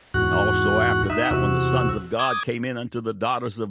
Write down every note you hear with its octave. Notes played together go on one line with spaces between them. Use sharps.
E2 G#2 F#4 F#6
D#4 E5
E2 C3 F#4 E6
D6 D#6 G#6